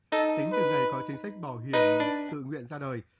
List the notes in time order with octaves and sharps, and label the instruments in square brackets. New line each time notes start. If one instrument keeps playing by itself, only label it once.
[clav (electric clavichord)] D#4 [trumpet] A4
[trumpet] B4
[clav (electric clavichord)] D#4 [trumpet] B4
[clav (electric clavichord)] D4